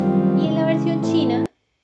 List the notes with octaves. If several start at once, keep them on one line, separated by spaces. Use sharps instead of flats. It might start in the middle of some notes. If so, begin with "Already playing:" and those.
Already playing: F#2 D#3 G3 C4 F4
C#3 E3 G#3
A2 E3 A3 C4 E4